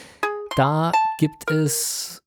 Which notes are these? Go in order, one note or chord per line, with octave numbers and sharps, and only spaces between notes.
G#4
C6
A5
A#4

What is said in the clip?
Da gibt es